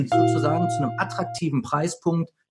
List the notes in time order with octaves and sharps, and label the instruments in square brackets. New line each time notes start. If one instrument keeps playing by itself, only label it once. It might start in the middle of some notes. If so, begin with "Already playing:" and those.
[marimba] A#2 E4 F#4 [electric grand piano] F5